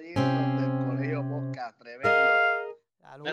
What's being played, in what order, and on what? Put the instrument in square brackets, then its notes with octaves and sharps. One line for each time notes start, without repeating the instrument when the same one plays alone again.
[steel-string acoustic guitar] C3 C4 C#4
[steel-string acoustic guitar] G#4 A#4 D#5 [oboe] F5